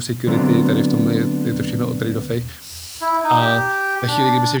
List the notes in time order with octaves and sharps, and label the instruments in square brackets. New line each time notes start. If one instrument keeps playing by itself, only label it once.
[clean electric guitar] D3 F#3 A3 B3 C4 D4
[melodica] E4
D#4
G4
D4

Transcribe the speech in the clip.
security, tady v tom je, je to všechno o trade-offech. A ve chvíli, kdyby se